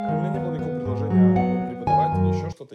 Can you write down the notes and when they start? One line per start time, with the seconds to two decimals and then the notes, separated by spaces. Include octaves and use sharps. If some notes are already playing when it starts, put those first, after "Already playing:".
Already playing: G#3 F5
0.08 D#3
0.34 B3
0.59 B3
0.85 G#2
1.10 F#3
1.36 B3 F#5
1.62 B3
1.87 D#3 G#5
2.12 F#2